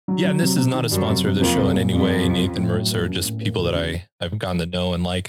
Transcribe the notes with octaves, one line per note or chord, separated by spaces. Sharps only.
F#3
F#3
C3
C3
D#3
F#2 G3
C3
C3
F2 A#3
C2
A#2
F2 G3
A#3
C2
C#4
A2
F#3
A#3
C#4
A2
A#3
D2
C#3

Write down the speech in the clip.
Yeah, and this is not a sponsor of the show in any way. Nathan Marissa are just people that I I've gotten to know and like.